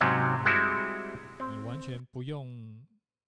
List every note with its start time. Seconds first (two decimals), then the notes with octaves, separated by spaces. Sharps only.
0.01 G#2 C3 F#3 C4 C#4
0.45 G3 G#3 C4 E4 F#4
1.40 C4